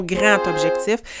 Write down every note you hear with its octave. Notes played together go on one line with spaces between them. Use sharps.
C4 F4 G#4 C5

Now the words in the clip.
grand objectif.